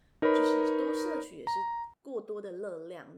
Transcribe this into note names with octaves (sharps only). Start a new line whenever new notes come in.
D#4 A#4 B4 C#5 B5
A#5